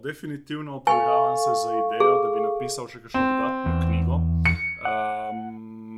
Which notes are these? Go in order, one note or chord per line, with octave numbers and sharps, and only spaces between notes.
A4 F5 G#5 C#6
G#4
C4
E2
C#7
F#5